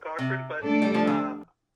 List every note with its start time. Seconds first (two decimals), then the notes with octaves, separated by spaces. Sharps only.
0.19 C3
0.63 A3 D4 A4 D5
0.82 G3
0.94 F3
1.07 D3